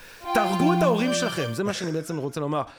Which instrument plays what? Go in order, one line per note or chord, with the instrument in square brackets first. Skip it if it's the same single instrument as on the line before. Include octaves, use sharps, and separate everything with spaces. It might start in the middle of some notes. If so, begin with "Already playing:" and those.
[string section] F4 G5
[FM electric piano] F3
[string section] D5 G6